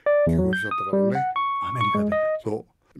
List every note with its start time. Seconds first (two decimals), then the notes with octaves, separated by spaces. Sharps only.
0.06 D5
0.27 E2
0.39 F#3
0.53 G6
0.71 D#6
0.93 G3
1.15 F#5
1.36 C#6
1.81 C#6
1.95 G#3
2.12 D#5